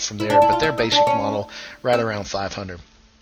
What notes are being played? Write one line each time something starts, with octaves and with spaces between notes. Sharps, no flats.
E4
D4
E4
F4
E4
D#4
D4
C#4
C4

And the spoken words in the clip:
from there, but their basic model right around 500.